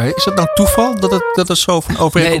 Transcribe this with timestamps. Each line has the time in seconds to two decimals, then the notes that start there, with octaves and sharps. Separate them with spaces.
0.10 C5
0.19 C#5
0.28 D5
0.37 D#5
0.53 D5
0.71 C#5
1.03 A#4
1.12 B4
1.20 A#4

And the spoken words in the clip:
Is dat nou toeval dat het, dat het zo van overeenkomt?